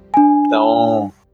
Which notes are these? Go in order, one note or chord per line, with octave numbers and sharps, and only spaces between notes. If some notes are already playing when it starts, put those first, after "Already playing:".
D4 G#5